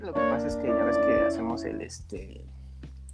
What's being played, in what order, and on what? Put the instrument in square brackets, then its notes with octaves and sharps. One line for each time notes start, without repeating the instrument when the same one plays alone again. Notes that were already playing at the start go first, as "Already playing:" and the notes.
[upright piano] A#3 D4 [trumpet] C#5
[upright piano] C#4 E4 [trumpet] D5
[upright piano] A#3 D4
A#3 D4
C#4 E4
C#4 E4